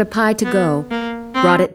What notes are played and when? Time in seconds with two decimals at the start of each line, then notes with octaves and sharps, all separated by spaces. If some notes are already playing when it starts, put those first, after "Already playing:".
0.45 B3
0.91 A#3
1.35 C4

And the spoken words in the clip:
a pie to go, brought it